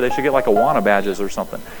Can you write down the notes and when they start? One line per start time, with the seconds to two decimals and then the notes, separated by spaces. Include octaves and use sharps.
0.11 G#5
0.33 D#5
0.56 F5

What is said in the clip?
They should get like Awana badges or something.